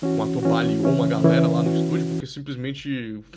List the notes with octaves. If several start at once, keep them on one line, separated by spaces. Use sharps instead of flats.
E3 C#4 F#4
E3 C#4 F#4
C#3 E3 C#4 E4
C#3 E3 C#4 E4
E3 C#4 F#4